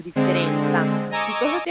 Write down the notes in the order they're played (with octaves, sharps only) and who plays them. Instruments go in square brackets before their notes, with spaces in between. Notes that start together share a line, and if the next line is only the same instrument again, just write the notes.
[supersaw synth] D3 G#3 C4
D#5 G#5 A#5 C#6 D6 E6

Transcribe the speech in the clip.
differenza. Di cosa ti